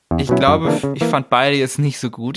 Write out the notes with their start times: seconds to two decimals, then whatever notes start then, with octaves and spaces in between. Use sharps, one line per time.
0.11 E2
0.29 B2 F#3 C#4 E4
0.47 F#2
0.65 C#3 E3 A#3 D4
0.83 C#3
1.01 E3 A#3